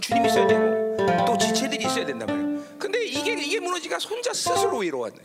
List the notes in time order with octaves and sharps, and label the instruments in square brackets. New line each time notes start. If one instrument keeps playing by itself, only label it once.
[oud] A#3
A3
G3
A3
G3
F3
G3
A3
C4
D4
D4
F4
G4